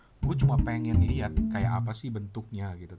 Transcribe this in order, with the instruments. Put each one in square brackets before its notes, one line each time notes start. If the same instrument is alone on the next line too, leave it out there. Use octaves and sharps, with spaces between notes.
[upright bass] C#3
C#3
D#4
F2
D#2
A3
A#2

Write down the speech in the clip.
gue cuma pengen lihat kayak apa sih bentuknya gitu.